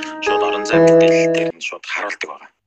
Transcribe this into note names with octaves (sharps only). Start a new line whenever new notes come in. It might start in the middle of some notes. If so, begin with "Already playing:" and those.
Already playing: D#4
G#4
E3